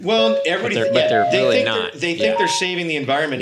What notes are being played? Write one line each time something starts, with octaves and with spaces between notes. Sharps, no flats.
C#5
C#5
D#5
F5
D#5
C#5
C#5
A#5